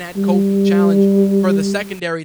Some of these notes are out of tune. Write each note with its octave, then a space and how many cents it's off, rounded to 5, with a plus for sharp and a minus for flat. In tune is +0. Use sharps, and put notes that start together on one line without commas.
G3 +10